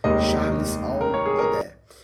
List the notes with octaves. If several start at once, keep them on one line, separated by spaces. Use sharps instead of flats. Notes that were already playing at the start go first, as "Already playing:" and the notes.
F1 D#2 D#3 G#3 D#5
A#4
C#5
G#4
A#4